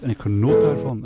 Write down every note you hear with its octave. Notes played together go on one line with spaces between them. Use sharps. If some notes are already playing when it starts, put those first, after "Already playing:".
Already playing: C#3
A2 E3 G#3 B3 A4